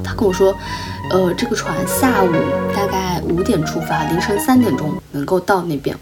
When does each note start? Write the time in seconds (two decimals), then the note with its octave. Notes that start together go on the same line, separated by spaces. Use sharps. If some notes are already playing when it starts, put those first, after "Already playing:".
Already playing: F#2
0.11 G#1
0.30 F#2 A#5
0.48 F#2
0.66 G#1 B5
0.86 F#2
1.04 C#3 A#5
1.22 G#1
1.40 C#3 G#5
1.60 C#3
1.66 C#5
1.78 F#3
1.85 B4
1.91 A#4
1.97 F#2
2.08 A#4
2.15 A#3 B4
2.33 C#3 C#5
2.51 F#3 C#5
2.69 F#3 C#5
2.88 D#2 B4
3.07 D#3
3.25 A#3
3.38 D#5
3.44 D#2
3.62 A#3 F5
3.81 A#3 F#5
3.92 G#5
3.99 A#3 A#5
4.18 A#3 B5
4.36 D#4 A#5
4.55 G#2
4.61 B5
4.73 F#3